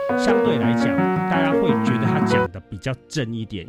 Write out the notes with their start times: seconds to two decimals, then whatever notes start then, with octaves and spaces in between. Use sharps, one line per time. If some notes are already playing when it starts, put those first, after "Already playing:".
Already playing: C#5
0.09 B3
0.27 A#3
0.45 A#2
0.63 A#2
0.80 C#4
0.98 F#3
1.16 F#3
1.34 C#4
1.52 A#3
1.69 A2
1.87 A2
2.05 F#3
2.21 A2
2.31 B4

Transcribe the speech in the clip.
相对来讲大家会觉得他讲的比较真一点？